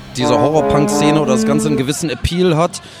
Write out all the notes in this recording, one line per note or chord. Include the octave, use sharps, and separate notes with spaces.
D3
C#3 G#3
D3
A3